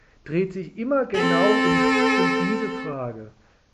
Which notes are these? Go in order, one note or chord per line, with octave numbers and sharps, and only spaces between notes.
C4 A4